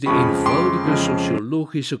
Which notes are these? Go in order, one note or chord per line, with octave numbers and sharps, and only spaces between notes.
F2 C#3 F3 G#3 B5 C#6
C6 D6
F2 C#3 F3 G#3